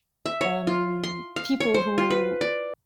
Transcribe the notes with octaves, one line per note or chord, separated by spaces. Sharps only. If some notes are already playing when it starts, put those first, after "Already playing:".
E5
C#5
F4
C6
F5
C#5
C5
F4
B4
D5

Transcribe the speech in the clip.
um, people who